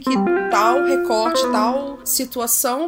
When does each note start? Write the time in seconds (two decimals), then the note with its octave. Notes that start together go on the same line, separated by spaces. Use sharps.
0.07 C4
0.15 G3
0.27 F4
0.36 G4
0.51 F4
0.65 F4
1.26 E4
1.35 C4
1.44 B3